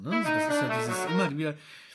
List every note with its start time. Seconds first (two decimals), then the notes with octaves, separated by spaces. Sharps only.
0.10 E4
0.25 D#4
0.49 D4
0.68 A3
0.87 F#3
1.07 A#4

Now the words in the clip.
ne? So, das ist ja dieses immer wieder